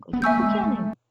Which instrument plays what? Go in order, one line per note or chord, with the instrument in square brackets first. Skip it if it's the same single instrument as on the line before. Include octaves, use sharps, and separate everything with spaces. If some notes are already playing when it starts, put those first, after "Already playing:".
[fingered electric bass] B3
[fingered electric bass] A#3 [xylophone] E5 G#5 C#6 E6 G6
[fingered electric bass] A3
G#3
A3